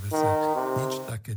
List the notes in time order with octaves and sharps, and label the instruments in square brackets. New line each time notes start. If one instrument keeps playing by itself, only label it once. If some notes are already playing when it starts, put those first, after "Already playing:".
[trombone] D#3
C3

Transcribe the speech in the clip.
veciach. Nič také